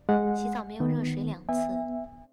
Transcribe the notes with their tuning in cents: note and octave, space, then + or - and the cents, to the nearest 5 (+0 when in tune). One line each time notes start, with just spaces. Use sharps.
G#3 +0 F#5 -15
D#3 +0 B3 +0
B3 -5 E5 +0 G#5 -35